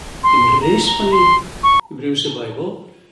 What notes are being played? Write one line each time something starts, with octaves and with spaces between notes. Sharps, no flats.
C6
A#5
A#5
C6
C#6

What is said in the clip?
die res van die Hebreëse Bybel